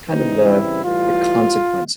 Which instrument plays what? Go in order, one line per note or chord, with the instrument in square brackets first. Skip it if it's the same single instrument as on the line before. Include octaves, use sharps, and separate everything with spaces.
[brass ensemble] C#3 E3 G3 C4 D#4
E4
A2 E3 G3 F4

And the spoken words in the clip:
kind of the the consequence